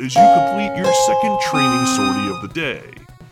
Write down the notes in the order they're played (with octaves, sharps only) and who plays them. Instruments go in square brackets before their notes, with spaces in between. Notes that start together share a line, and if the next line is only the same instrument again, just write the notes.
[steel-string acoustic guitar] C#4 A#4 [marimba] F5
[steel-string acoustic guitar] C5 G#5
[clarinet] C4 [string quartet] D#6